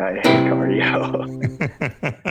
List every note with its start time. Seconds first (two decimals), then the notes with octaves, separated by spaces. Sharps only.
0.24 C3 E4 B4 G5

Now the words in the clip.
I hate cardio.